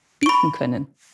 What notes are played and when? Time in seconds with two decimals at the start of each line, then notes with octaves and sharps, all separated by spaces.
0.23 D7
0.26 C#6
0.29 B5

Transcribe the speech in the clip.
bieten können.